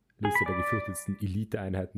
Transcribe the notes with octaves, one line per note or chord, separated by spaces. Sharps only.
G#4
B5
D5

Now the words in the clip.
Liste der gefürchtetsten Elite-Einheiten